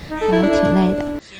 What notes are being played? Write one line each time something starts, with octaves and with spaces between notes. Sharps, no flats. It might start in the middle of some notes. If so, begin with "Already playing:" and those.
D#4
A4
E4
D4